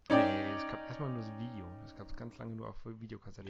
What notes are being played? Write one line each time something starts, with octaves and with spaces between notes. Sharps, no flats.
C#4 D#4 D5 G5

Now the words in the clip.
Nee, es gab erstmal nur das Video. Das gab's ganz lange nur auf Videokassette.